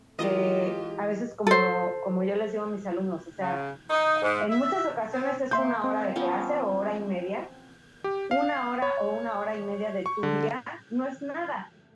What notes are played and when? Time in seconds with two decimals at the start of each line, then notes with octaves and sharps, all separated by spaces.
0.19 E3 G#3 F4 G4 A#4 D#5
1.47 A4 C5
3.39 C#3
3.90 D#4
4.22 G#2
4.49 E5
5.13 C4
5.51 A#3 E5 C6 G6
5.84 C4
6.16 F3 B3 C#4
8.04 G4
8.31 F5
8.82 C#5
10.06 C#6
10.23 D3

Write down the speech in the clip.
que a veces como, como yo les digo a mis alumnos, o sea, en muchas ocasiones es una hora de clase o hora y media, una hora o una hora y media de tu día no es nada,